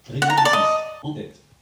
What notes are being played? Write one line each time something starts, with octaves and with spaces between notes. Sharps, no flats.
F#5
A#5
A5
D5
D#5